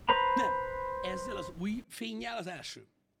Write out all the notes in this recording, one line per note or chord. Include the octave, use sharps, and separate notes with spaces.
B4 C5 A#5 B5